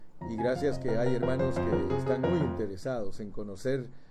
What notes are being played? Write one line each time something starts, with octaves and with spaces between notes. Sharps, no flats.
F2 A#5
C3 G#5
F2 F5
C3 D#5
C3 A#4
C3 A#4
F2 A#4
F2 C5
F2 C5
F2 A#4
C3 G#4
C3 G#4
F2 A#4
F2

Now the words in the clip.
y gracias que hay hermanos que están muy interesados en conocer